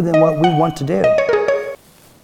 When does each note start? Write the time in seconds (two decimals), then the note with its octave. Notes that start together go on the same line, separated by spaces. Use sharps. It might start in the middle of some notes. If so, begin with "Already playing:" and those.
0.14 D#5
0.44 F#5
1.04 D#5
1.18 C#5
1.29 A#4
1.33 G#4
1.48 C#5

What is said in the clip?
than what we want to do.